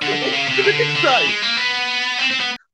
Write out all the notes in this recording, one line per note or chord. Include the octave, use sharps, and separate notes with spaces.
D3
C3
C#3
C3
D3
D3
E3
G#3
A#3
B3
C4
C4
B3